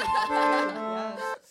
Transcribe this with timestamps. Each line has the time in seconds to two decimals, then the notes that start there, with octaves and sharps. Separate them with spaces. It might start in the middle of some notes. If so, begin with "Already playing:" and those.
Already playing: A5 C6
0.29 D4 A4 C5
0.73 A3
1.17 A4 C5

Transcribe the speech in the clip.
That's good. Yeah.